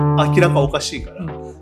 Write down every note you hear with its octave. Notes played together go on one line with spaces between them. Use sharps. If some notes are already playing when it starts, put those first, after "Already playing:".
Already playing: D3